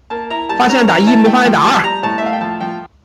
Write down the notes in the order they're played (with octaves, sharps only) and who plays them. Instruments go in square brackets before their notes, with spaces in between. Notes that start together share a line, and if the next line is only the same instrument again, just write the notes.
[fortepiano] A#3 A5
E4 A#5
G3 A5
C#4 A#5
E3 A#5
E4 A5
A3 G5
F3 G5
G3 A5
G3 A#5
A2 A5
E5
A3 F5
G5
F3 A5
F3 G5